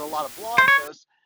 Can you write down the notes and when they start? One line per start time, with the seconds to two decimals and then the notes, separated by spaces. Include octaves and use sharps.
0.58 C5
0.68 C#5